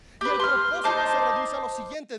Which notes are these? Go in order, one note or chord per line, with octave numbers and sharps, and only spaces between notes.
G4 B4
C6 F6
D#4 C5 A5 D6